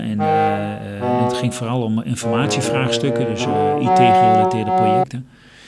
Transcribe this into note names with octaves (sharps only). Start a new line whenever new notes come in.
D#3
B2
A#2
G#2
A#2
A#2
A#2
B2
D3
F#3
F#3